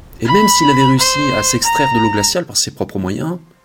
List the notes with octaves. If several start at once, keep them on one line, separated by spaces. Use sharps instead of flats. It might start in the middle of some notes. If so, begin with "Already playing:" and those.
B5
C5
A#5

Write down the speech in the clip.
Et même s'il avait réussi à s'extraire de l'eau glaciale par ses propres moyens,